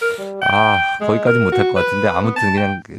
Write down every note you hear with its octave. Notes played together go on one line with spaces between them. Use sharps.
A#4
G3
G5
G#3
A#4
F#4
B4
B3
A5
G5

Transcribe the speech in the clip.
아, 거기까지 못할 것 같은데, 아무튼 그냥